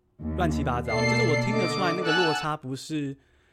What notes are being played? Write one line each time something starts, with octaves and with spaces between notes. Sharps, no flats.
D#2
B2 A#3 A4 D5 C7
D3 D#5 D6
F#5 G#5 A5 E6 F#6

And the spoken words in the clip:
乱七八糟。就是我听得出来，那个落差不是